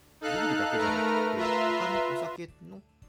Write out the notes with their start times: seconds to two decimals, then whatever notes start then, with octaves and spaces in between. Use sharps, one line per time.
0.21 D#4 A4 F5 F#6
0.76 A3 A#4 B4 A#5 F6
1.36 F4 B4 E5 A#5 C6